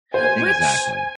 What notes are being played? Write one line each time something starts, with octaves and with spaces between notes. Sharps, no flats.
C5 G#5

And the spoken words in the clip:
Which Exactly.